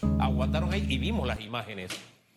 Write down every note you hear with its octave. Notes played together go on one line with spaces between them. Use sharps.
D#2 C#3 G#3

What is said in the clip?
aguantaron ahí y vimos las imágenes.